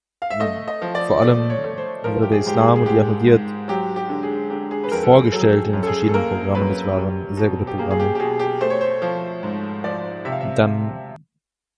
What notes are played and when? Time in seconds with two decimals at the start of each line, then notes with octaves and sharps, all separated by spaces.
0.22 F5
0.30 E5
0.40 A3 D#5
0.68 D#5
0.82 F3
0.95 D5
1.22 A3 D5
1.50 C#5
1.64 A3
1.78 C5
2.04 F3 A#4
2.22 G4
2.32 G#4
2.46 G#2 G4
2.60 G#4
2.76 G#4
2.86 G#2 G4
3.27 G#2
3.68 F#3 G4
3.96 G4
4.09 D3
4.23 G#4
4.50 D3 G4
4.71 G#4
4.84 B4
4.92 F2 A#4
5.03 A4
5.12 G#4
5.32 F#3 A4
5.40 G#4
5.49 A4
5.73 F#2
5.83 A4
5.87 G#4
6.08 A4
6.14 A#3 A#4
6.55 F#2 B4
6.96 G3
7.37 B2
7.67 G4
7.78 A#3 G#4
7.91 G#4
8.00 G4
8.15 G4
8.20 B2 G#4
8.39 G4
8.61 A3 C5
8.70 C#5
8.81 C5
9.02 F3
9.43 G#2
9.84 F3 D5
10.25 C3 E5
10.32 F5
10.41 E5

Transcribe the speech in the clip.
vor allem wurde der Islam und die Ahmadiyyat vorgestellt in den verschiedenen Programmen. Es waren sehr gute Programme. Dann